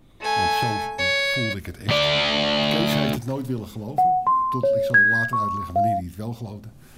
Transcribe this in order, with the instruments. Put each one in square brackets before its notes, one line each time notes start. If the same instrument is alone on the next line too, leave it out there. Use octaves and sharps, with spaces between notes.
[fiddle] A3 G#5
C#5
[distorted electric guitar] D2 D5
[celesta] F#5
C6
C#5
G#6
C#6
F5